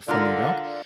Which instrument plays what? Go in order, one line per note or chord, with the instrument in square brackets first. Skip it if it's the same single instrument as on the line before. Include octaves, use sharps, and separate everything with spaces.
[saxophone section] D3 [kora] F4 A#4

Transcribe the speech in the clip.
von New York.